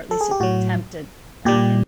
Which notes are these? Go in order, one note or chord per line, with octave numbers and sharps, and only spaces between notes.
A4
G#4
G4
A2 F#3 F#4
A#2 G3 G4